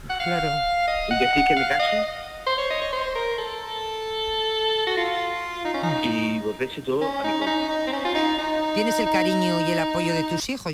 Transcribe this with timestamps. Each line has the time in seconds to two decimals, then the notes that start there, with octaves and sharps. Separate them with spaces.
0.09 F#5
0.20 F5
0.87 D#5
1.10 F#5
1.33 F#5
1.56 F5
1.79 D#5
2.46 C5
2.57 C#5
2.70 D#5
2.82 C#5
2.92 C5
3.15 A#4
3.38 A4
4.87 F#4
4.97 F4
5.64 D#4
5.74 C#4
5.83 D#4
7.01 C#4
7.24 D#4
7.41 C#4
7.46 D#4
7.69 D#4
7.87 C4
7.92 C#4
8.05 F4
8.14 D#4
8.38 D#4
9.06 D#4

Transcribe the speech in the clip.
Claro. Decir que me caso y volverse todo a mi contra. Tienes el cariño y el apoyo de tus hijos.